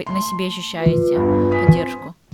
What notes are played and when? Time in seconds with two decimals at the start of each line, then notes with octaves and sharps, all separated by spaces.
0.07 A3 C6
0.78 F4 B4
1.14 E2 G2
1.51 G#5 D#6 B6
1.71 C4 C5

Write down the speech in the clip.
на себе ощущаете? поддержку?